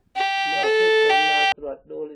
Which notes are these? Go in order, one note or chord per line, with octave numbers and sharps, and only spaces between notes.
G4
A4
G4